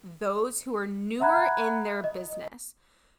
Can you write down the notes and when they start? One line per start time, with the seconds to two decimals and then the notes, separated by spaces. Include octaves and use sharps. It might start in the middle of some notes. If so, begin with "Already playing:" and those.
1.20 E5 F#5 A#5 B5 F#6 G#6
2.04 D#5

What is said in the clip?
those who are newer in their business.